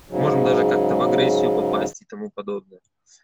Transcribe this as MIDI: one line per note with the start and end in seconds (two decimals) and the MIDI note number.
0.10 1.86 44
0.10 1.86 49
0.10 1.86 54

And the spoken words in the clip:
можем даже как-то в агрессию попасть и тому подобное.